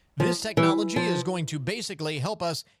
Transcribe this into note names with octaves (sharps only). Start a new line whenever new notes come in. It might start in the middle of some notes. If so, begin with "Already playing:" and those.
F3
E3
F3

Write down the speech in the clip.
this technology is going to basically help us